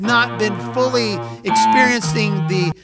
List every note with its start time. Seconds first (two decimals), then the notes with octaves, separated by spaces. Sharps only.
0.05 A#2
1.49 A2 A5
2.03 D#3